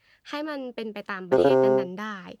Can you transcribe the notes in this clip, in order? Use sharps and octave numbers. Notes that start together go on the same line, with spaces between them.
C3
F2
C#3
C3